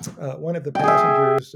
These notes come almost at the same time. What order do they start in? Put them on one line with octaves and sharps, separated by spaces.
G5 G#5 G#4 E5